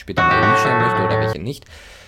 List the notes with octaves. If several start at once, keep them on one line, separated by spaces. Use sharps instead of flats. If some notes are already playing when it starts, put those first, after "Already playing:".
F#3 F#4
A2 G4
F#4
A2
A3
F#3
A2
A2